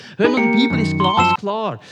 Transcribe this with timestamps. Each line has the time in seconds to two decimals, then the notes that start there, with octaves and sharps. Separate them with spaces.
0.24 D#4 G#4 B4
0.37 A#3 G4 A#4 C#7
0.70 F#2 D#3
1.00 C6 G7
1.17 F#2 F3 A5 C6 E6 E7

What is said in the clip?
Hör mal, die Bibel ist glasklar.